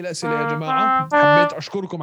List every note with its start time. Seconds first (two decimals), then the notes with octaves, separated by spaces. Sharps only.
0.24 A#3
0.68 C4
1.13 D4